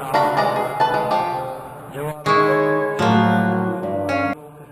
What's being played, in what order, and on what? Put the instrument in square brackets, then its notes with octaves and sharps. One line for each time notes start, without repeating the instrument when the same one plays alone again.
[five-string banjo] D4 F#4 F5 A#5 B5
E3 G#3 D5 A#5
G#4
B4 A5
G#3
F3 G4
[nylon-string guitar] D#3 [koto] G#3 E4 [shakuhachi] C#6
[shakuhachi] C#5
[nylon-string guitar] A2 F#3 [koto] F3 A#3 [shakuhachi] F#4
[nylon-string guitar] G2
[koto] C#4 [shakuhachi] F5